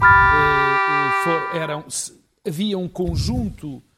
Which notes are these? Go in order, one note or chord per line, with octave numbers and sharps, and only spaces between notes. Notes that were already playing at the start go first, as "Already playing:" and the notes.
G4 B5 F6 A6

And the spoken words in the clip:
Eh, eh, foram, eram, havia um conjunto